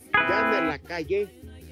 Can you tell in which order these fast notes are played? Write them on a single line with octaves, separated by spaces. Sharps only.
G#4 B4 E4 C4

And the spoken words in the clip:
ya anda en la calle,